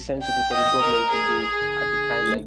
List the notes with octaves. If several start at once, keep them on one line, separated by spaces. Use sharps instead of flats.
G5
D#5
A#4
G#4
G#4